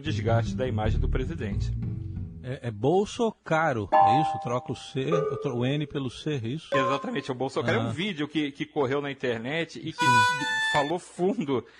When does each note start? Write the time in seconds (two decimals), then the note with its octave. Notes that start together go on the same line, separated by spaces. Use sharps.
0.06 G#2
0.28 A2
0.46 G3
0.66 G#2
0.85 D1
1.21 F#2
1.52 A#1
1.82 F#1
2.16 E2
3.92 D#4 D#5 G5 A5 B5 C6
5.12 G#4 A4 C5
6.72 C#5 C6
10.00 B4
10.40 A5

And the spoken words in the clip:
desgaste da imagem do presidente. É, é bolso caro, é isso? Troca o C, o N pelo C, é isso? Exatamente, o bolso caro ah. é um ah. vídeo que, que correu na internet e Sim. que falou fundo